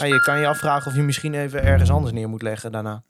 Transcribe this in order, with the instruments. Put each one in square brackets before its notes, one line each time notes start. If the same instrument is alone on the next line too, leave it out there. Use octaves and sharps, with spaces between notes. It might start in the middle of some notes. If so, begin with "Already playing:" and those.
[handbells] F6 G#6
[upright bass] F2 F3